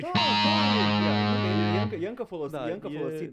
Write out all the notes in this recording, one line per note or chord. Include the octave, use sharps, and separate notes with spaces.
G#2 A#5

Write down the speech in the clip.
Da, da. E, e antic, nu, că e, e, încă, e încă folosit, da, e încă folosit,